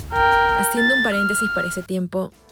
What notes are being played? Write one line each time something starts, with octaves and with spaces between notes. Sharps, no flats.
A#4 G5
A6
F6